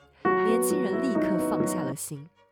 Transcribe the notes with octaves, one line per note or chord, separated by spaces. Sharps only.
F#3 F#4
B3
F#3
E4
F#3 D#4
B3
F#3